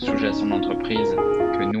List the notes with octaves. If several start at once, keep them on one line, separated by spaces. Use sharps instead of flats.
B3
C#4
D#4
F4
A#4
G#4
F4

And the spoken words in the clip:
sous-jacent de l'entreprise que nous